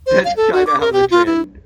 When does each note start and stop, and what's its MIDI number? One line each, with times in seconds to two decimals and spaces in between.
0.06 0.20 72
0.25 0.33 77
0.37 0.50 69
0.53 0.66 66
0.67 0.80 86
0.80 0.92 70
0.93 1.05 67
1.11 1.23 65
1.26 1.40 64